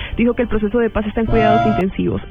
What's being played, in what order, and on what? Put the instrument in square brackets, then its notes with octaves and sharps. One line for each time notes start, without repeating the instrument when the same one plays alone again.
[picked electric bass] A#2 C#3 [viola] E4 F5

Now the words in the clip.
dijo que el proceso de paz está en cuidados intensivos.